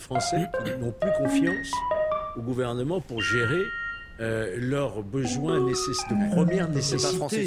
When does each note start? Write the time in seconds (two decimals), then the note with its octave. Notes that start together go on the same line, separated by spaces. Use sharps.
0.15 F5
0.54 C5
1.02 D#5
1.25 C#4
1.47 A#6
1.73 B5
1.91 D#5
2.12 D6
3.17 F6 A#6 F7 G7
5.25 B3
5.49 F#4
5.73 D#6
5.99 G5
6.10 G#3
6.32 F3
6.48 D#5
6.75 C#3
6.92 F#4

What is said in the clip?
Français qui n'ont plus confiance au gouvernement pour gérer euh, leurs besoins de première nécessité. C'est un Français